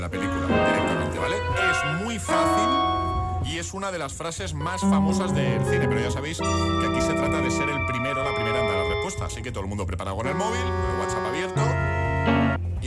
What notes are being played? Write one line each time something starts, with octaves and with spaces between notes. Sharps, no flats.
A#3 C#4
A#2 D#3 E3 G#3 D#4 C5
G#1
B4
F#4 C5 F5
F3 D#4 E4 F#4 F#5 C#6
B4
G3
F#2
C#3
C3
G#4
B3
D#4
E3 G3 E5 A#5 D6
G#4 C6 A6
F#3 G4
C#3 F4 A#4 E5
A#3 C#4 D4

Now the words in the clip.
la película directamente, ¿vale? Es muy fácil y es una de las frases más famosas del cine, pero ya sabéis que aquí se trata de ser el primero, la primera en dar la respuesta. Así que todo el mundo preparado con el móvil, con el WhatsApp abierto y